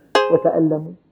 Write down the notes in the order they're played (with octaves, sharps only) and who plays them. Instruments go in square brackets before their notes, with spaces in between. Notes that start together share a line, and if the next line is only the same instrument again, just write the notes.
[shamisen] G#4 C5